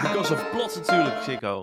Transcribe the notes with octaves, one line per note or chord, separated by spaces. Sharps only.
G#3
A#4
A4
F5
A3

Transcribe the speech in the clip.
because of plot natuurlijk, Chico.